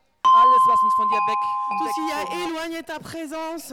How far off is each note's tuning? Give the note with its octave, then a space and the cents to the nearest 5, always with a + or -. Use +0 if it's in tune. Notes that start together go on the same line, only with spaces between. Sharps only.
C6 -10
G#5 -10
G#5 -25